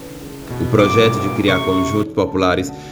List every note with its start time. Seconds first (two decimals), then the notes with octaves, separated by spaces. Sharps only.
0.50 B2
0.79 G#2 B2 F#3 D6
1.48 C3 C#6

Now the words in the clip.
O projeto de criar conjuntos populares